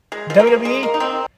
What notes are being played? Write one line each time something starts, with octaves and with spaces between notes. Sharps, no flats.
G#3
F3
A#3
G#3
G#3
A#3
D#4
C4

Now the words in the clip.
WWE?